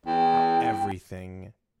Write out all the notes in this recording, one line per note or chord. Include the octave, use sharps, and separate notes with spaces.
E2 G5